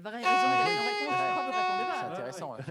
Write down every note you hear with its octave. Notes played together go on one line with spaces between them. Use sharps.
F#4
G#4
F#4
F#4